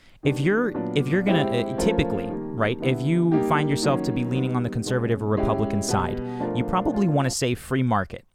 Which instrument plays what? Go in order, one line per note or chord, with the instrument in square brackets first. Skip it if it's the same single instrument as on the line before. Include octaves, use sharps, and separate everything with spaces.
[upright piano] D#3 G3 B3 D4
A#2 F#3 B3 D4
G#3 C4 E4 G4
F3 A3 C#4 F4 A#4
D#3 G3 A#3
D3 G3 B3 E4
G3 A#3 D#4 G4
D#3 F#3 A#3 C#4
G3 B3 D#4
B2 G#3 C#4
G#3 C#4 E4 G4
B2 G3 B3
F3 A3 D4 F4 A#4
A3 C#4 F4